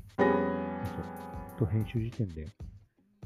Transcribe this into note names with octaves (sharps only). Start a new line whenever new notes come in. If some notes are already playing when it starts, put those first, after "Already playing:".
F2 G3 B3 C#4 G#4 A#6